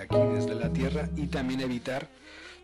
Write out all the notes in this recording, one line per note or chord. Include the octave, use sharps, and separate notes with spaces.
A2 B3 E4 G#4 D#5
C#2 E3 F3